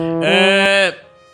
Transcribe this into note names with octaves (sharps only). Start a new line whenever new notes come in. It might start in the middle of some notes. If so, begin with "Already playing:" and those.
Already playing: E3
G3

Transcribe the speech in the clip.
é...